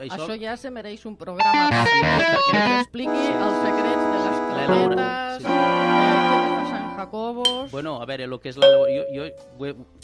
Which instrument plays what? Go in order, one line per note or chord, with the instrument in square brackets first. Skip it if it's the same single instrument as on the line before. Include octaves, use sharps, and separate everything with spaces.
[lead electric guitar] A5
D4
A#2
A#4
D#2
E4
C#5
G#3
B3
[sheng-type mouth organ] B3 E4 G#4 [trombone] D#4
[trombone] A#2 [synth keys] F#3
[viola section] F3 B3 C#4 D4 G5 B5
[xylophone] G7
C#5